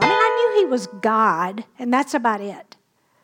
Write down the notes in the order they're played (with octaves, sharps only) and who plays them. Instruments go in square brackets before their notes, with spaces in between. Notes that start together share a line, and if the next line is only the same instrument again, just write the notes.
[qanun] B4 D#5 A5 C6